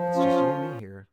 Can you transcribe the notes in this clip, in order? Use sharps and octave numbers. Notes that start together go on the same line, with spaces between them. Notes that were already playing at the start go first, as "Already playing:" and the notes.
Already playing: F3
C#4 F4